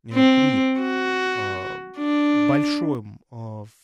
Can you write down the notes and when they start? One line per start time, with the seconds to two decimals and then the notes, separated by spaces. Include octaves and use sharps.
0.13 C4
0.80 F#4
1.98 D4